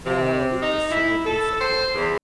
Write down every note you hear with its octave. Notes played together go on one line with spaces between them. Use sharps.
C3
D#4
E4
A4
C5
E2